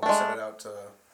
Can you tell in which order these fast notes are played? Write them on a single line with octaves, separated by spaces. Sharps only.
A3 D4 G#3